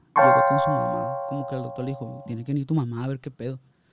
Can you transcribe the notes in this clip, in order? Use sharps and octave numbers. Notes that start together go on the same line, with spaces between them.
C#5 F5 G5 A5 C6 C#6